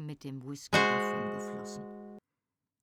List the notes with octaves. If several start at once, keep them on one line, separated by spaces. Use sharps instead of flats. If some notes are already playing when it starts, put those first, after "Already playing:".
G#3 F#4 C5